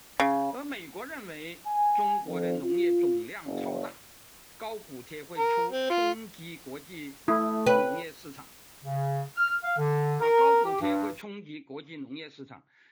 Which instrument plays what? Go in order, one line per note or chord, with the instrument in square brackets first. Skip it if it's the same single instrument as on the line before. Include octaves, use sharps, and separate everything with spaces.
[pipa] C#3
[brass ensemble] G#5
F2
F4
F#1
[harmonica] A#4
C4
F4
[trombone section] A3 [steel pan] E4 [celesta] D#6
[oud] B4 [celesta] C#5 G5
[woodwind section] C#3
F6
F5
D3
A#4
G4
G2